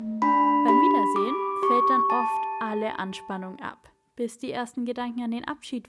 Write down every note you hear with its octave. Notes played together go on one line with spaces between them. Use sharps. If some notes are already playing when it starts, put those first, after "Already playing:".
Already playing: A3
D4 B5
G4 B5
G4 D6
G4 C#6
G4 A5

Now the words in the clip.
Beim Wiedersehen fällt dann oft alle Anspannung ab, bis die ersten Gedanken an den Abschied